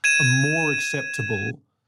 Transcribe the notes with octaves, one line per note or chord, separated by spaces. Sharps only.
G#6 D#7 E7